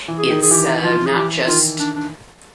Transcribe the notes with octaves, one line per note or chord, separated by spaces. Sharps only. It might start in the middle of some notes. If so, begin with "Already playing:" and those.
E3
G#4
D#3
G#4
E3 G4
E3
F3 F4
G#4
E3 G4
D#3 F4
D4
D4